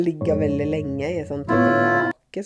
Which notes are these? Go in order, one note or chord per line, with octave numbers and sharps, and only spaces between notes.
F2 G#2 C#5
A2 B3 E4 F4 C#5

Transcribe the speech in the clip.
ligget veldig lenge i en sånn type lake,